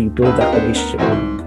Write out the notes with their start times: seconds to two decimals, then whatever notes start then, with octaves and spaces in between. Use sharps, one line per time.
0.22 B1 G2 B4 E6
0.41 F4 G4 A#4 D#5 G5
0.52 B3 C4 D4 C5
0.75 B3 A#4
0.98 A1 D2 E3 A3 C4 F#4
1.12 G#2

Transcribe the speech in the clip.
you build that relationship with him.